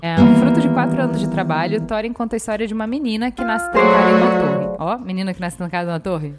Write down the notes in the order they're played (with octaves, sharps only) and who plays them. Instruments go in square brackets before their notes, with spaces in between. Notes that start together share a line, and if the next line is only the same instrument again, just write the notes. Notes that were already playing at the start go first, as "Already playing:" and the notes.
[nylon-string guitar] D#3 E3 G3 A#3 B3
[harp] F4
[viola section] F#3 A3 F#4 [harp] G#4 C5 D5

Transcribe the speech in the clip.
É fruto de quatro anos de trabalho. Thorin conta a história de uma menina que nasce trancada em uma torre. Ó, menina que nasce trancada em uma torre.